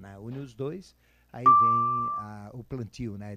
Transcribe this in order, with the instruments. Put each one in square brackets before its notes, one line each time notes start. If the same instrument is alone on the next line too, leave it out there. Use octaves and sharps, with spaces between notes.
[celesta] D6